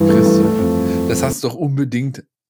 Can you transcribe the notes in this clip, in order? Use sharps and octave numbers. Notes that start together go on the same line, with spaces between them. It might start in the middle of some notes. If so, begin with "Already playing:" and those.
Already playing: G2 E3
A3
G2
A3
F2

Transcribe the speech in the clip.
Christian, das hast du doch unbedingt